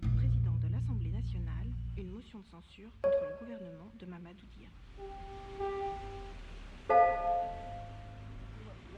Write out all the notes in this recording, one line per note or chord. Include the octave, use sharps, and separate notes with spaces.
A#1 E2
C#5
G4
G4
A4 C5 D#5 F5 A5